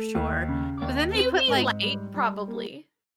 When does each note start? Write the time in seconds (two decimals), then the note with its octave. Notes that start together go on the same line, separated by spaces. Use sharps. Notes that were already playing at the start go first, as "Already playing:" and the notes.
Already playing: A3
0.15 D#2
0.48 C#3
0.82 D#2
1.15 C4
1.48 G#2
1.82 G3
2.14 G3
2.48 A#3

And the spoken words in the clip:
sure. But then they UV put like light probably